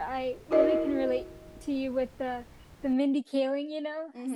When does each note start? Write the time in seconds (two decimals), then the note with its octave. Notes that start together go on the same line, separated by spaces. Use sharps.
0.51 E4 F#4 A#4 D#5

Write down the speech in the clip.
I really can relate to you with the the Mindy Kaling, you know, Mhm.